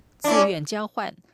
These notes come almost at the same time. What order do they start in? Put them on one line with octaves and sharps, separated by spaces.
D4 E4 C#4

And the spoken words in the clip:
自愿交换、